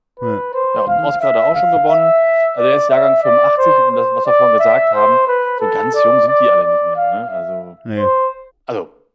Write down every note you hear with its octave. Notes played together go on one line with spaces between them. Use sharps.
B4
C5
F5
E5
F5
E5
D5
E5
D5
C5
C5
D5
E5
C5
B4
A4
D5
D5
D5
F5
E5
C5